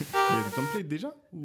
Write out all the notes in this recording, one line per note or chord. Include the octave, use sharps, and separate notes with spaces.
G4 A#4
B4
A#4
A#4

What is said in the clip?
mais il y a des templates déjà ou...